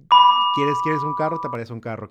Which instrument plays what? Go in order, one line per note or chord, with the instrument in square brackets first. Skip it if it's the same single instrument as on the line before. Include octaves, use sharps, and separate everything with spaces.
[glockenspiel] B5 D6